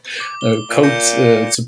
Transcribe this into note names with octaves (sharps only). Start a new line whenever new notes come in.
D6
G7
A#2
G6 A#6 C#7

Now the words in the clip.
äh, Code äh, zu